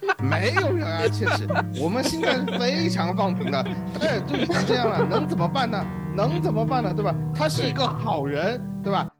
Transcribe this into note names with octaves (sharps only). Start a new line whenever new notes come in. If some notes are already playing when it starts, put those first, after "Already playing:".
G#2
G#2
G#2
F3
A#3
F#3
A#2
C2
E2
F#1
F#1
F#1
D#3
D#2
D#3
D#3
B2
B2
B2
G3
E3